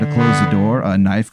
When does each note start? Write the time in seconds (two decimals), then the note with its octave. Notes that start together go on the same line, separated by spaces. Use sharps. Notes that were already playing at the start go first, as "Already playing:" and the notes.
Already playing: D3
0.18 B3